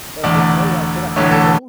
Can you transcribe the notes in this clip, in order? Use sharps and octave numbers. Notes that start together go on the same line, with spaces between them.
E1 E2 D3 A3 D5
E1 E2 D3 A3 C#5
A4